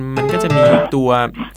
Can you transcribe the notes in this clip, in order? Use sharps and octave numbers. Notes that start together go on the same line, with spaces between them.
G#4
A3
D3
E3